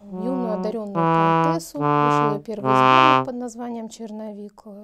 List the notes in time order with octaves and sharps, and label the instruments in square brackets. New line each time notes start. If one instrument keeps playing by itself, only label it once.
[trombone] F#3
E3
D3
C3